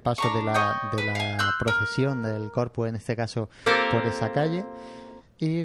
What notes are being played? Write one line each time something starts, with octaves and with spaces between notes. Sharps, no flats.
D4 A#5 C#6
C#5 D#5 G5
B4
F5 G#5
C6 E6 F#6 G6
A#4
A#3 C4 F4 G4 A4 A#4